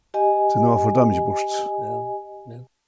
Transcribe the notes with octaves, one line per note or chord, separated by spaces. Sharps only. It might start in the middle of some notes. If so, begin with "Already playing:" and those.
G4 D#5 G#5